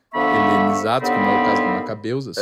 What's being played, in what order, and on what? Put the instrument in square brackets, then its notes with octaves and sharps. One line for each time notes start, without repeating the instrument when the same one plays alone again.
[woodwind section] D3 F3 B3 E5 B5 C#6
D#2 D3 B3 C4 B5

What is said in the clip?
helenizados, como é o caso do Macabeus, assim.